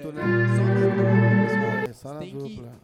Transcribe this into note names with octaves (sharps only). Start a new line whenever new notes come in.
A#2 G3 F4
G4
A4